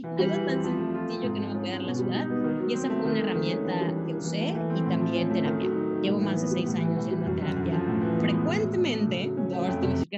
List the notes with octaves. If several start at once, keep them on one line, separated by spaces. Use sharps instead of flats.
E3
G3
E3
C4
F3
A3
F4
C4
G#2
F3
C#4
G#3
B2
G3
D#4
B3
D#3
F#3
C4
A3
D#3
G#3
D#3
C#4
E3
G3
D4
A#3
E3
A3
E3
C4
A2
F3
C#4
A3
D#3
F#3
D#4
A#3
A2
E3
B3
G3
A2
E3
A2
G3
F#2
D3
F#2
F3
A2
E3
B3
G#3
A2
F#3
D4
A3
C#3
F#3
C#4
A3
F2
C3